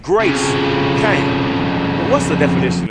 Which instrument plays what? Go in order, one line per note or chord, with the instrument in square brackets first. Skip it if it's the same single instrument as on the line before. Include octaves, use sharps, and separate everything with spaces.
[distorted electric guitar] F2 C#3